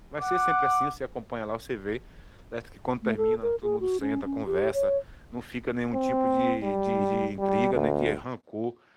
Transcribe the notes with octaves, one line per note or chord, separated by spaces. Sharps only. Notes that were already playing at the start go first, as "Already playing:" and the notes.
F#5 D6
A3
A4
A#4
G#4
F#4
C#4
C#4
G4
C#5
C4
G3
G3
D2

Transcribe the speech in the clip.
Vai ser sempre assim, você acompanha lá, você vê. Certo? Que quando termina, todo mundo senta, conversa, não fica nenhum tipo de, de, de intriga, nem de rancor